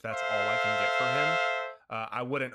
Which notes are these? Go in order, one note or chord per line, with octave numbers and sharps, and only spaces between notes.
A4 C5 E5 F5